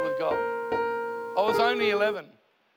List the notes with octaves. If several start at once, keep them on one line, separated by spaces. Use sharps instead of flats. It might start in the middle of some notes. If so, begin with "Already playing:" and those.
Already playing: C5
A#4
A#4
A#4
G#4
G#4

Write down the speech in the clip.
with God. I was only 11,